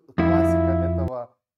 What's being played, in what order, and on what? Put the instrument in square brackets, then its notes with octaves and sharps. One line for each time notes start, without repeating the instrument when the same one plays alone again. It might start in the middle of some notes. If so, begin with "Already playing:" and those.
[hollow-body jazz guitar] F2 E4